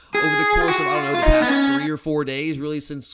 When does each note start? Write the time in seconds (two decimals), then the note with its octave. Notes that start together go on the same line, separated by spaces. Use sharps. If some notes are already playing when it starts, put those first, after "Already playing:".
0.15 G#4
0.61 F4
0.68 F#4
0.95 F4
1.15 F4
1.22 D#4
1.42 B3
1.49 C#4